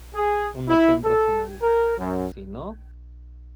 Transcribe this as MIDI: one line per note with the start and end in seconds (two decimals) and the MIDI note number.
0.15 0.47 68
0.68 0.93 64
1.04 1.42 69
1.62 1.97 70
1.98 2.26 42